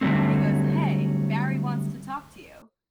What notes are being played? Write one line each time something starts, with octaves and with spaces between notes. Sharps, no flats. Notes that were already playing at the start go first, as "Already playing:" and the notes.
D3 F#3 G3 A3 C4